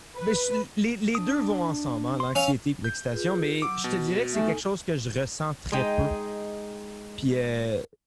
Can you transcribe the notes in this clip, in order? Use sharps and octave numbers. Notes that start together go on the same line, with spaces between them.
B4
D4 D#6
C6
C#4 F5 E6
G6
F4 G#4 B4
F#3 F#5 D6 E6
B2 F#4
A3 D#4 A4 G#5
G#3 D#4 D#5 G5